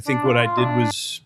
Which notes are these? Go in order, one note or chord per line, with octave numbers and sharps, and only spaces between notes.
D4
F4
F4
D4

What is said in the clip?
think what I did was